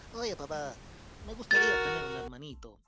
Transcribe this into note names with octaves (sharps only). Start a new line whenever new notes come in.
F#4 A#4 A6